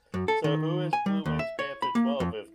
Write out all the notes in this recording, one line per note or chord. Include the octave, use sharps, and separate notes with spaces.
F#2
A4
D#3
G#5
G3
D#2
E5
C#5
B5
A#3
F2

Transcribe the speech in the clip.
So who is Blue Wings Panther 12 if